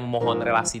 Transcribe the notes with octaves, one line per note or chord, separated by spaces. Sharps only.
G#2 F3 G#3 D#4 A#4